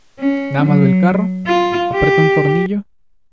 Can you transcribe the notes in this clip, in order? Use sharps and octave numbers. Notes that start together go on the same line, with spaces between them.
C#4
F#3
F4
G4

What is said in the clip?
Nada más ve el carro, aprieta un tornillo